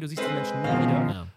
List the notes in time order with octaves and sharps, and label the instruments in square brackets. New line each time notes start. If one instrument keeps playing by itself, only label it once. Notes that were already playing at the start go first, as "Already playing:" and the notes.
[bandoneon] G#3 [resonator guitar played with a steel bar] C4 B4 C5
[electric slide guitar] B2 C4 C#4 [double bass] D#3 F3 [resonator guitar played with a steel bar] F5